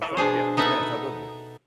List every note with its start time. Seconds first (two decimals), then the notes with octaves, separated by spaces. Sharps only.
0.17 B2 D4 G#4 C5
0.57 B3 D#4 A4 E5 F#5